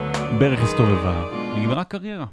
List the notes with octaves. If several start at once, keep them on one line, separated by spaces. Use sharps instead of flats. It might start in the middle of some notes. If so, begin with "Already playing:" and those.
Already playing: D2 D3 F#3 B3
D5
F#2 D#3 G#3 B4
D5
B2 G#3 D4 F4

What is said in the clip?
ברך הסתובבה, נגמרה קריירה.